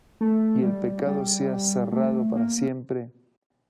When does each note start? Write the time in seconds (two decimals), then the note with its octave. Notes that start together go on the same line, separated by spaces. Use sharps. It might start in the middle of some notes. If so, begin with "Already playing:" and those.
0.21 A3
0.63 G3
1.07 G3
1.92 A3
2.36 A#3